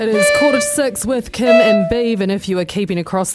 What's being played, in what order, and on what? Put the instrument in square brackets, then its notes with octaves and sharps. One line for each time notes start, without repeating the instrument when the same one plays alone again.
[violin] D5
E5